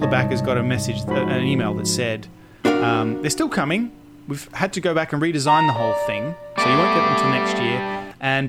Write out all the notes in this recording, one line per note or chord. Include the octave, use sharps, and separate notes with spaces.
C2 G#2 C#5 D#5 A5
G#2 F3 F#4 B5
D4 F#4 A#4 F5
A#5
D5
G3 A3 B3 D4 D6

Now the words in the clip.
the backers got a message, uh, an email that said um, they're still coming. We've had to go back and redesign the whole thing, so you won't get them till next year. And